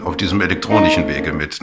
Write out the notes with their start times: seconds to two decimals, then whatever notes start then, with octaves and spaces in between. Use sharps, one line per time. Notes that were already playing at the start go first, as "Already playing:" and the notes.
Already playing: A3 C4
0.09 A#3 C#4
0.24 A3 C4
0.47 A#3
0.71 A3 D#4
0.94 A3 C4
1.17 A#3 C#4